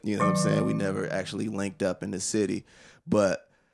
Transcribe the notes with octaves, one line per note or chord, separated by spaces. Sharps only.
D#3 F#3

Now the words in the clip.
You know what I'm saying? We never actually linked up in the city, but